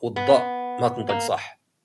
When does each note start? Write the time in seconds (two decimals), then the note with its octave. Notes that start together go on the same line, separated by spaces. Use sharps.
0.16 B3
1.09 A#3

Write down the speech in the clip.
والظاء ما تنطق صح.